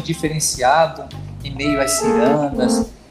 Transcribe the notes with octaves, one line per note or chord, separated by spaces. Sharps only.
E5
A#3 G#4 A4
A3 A#3 C4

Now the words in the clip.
diferenciado, em meio às cirandas,